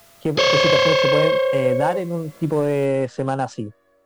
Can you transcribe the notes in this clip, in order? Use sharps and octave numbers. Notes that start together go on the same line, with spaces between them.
C5 C#5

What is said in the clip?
qué, situaciones se pueden eh, dar en un tipo de semana así.